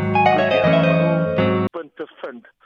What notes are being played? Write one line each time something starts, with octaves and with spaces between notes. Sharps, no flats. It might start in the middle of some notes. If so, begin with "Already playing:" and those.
Already playing: G#2 D#3 F#3
G#5
D#5 F#5
C#5 E5
C5 D#5
F#2 E3 A3 C#4 D#5
E5
C5 D#5
G#2 F#3 C4